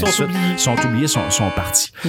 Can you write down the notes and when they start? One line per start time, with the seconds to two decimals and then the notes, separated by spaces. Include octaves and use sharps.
0.05 G#4
0.34 C4
0.77 D#4
1.14 C#4 B4 D5